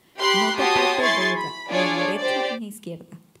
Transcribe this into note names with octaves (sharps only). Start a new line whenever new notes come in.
G4 B5 C6 F#6
F#4 G4 C#5 A5 C6 D#6
E4 G#4 C6 C#6 A6
B5
D4 F4 G#4 C#5 D5
G4 C5 D5